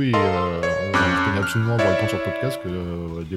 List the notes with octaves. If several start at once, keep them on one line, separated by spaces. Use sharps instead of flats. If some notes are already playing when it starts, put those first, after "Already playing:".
A4 A#4 D#5 F5 C6
C#5
F2 C#4 D6 F#6 G6
F6
E4 C#5 D5 E5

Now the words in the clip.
et euh, on, on vous tenait absolument à vous répondre sur le podcast, que des